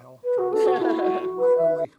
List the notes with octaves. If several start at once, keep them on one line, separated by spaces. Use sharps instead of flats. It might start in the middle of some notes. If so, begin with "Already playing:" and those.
B4
F#4
A4
F#4
E4
F#4
B4
E5